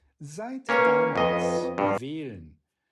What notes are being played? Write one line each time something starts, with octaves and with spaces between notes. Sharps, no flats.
A#3 C#4 B4 C#5
F2 D#5
G2